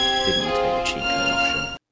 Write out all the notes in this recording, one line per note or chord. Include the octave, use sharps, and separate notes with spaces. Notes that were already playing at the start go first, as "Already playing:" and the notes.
Already playing: C4 G4 G#6
C4 F4 G#4
A#3 C#4 F4 F6